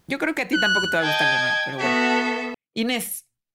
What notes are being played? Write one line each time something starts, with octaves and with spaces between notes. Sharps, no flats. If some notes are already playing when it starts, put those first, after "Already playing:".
F#6
D#5 G5 A5 G#6
B3 F#4 A4 E5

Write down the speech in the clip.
Yo creo que a ti tampoco te va a gustar, Leonora, pero bueno. Inés,